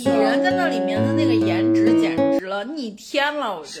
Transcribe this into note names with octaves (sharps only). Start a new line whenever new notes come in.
F#3 C#4
F#3
A2
A2
E3 D#4
C#4